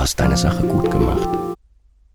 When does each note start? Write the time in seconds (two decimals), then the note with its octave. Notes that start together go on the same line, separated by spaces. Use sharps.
0.19 A#2 F3 C4 F4 D5 F5
0.52 F4
0.63 F4
0.68 G4
0.84 F4 A4
1.00 F4 A4
1.17 G4
1.33 F4